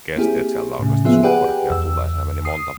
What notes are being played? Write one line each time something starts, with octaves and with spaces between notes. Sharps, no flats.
A#3 C4 E4 G4 G#4
A2 C#3
F3 A#3 B3 F4 G#4 E5
G4 G#4 B4 D5 F#5 G5
E2 E6
D#6 C7